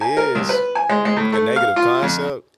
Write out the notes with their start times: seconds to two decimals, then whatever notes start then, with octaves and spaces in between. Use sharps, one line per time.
0.01 G#5
0.17 A#4
0.35 C2
0.49 B4
0.75 G#5
0.90 G#3
1.05 G#3
1.16 A2
1.32 A3
1.56 F5
1.76 F4
2.02 F2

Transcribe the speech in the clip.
is a negative concept